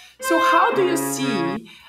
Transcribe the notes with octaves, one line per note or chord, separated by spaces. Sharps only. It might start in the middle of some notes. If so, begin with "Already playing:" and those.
C5
C#3
C#3